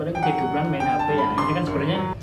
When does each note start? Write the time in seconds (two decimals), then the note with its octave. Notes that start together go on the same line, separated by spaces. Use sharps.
0.15 G5
0.23 F#3 F#5
0.51 D3
0.80 D3 G5
0.99 A5
1.09 G2
1.18 B5
1.37 D3 C6
1.67 F#2
1.95 F#3